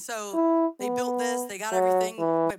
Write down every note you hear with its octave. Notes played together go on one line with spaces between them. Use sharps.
E4
B3
F#3
E3